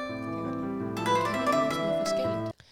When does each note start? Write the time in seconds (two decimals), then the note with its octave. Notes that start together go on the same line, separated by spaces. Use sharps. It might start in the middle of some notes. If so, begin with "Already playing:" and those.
Already playing: C4 D5
0.09 A2
0.27 E3
0.45 C4
0.63 G3
0.80 A2
0.97 F3 A4
1.06 B4
1.15 E4 C5
1.25 D5
1.34 C4 E5
1.46 D5
1.52 D3 E5
1.70 E3 E5
1.88 D4
2.06 G3 E5
2.24 A2